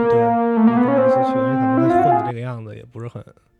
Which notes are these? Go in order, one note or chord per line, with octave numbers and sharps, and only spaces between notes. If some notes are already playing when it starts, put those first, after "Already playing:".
Already playing: A#3
A3
A#3
B3
C#4
C4
E4
F4
F#4
F4
G#4